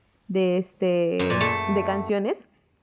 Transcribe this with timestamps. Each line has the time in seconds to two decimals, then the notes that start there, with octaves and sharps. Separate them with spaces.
1.19 F#2
1.30 A#2
1.40 A3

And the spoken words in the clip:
De este. de canciones.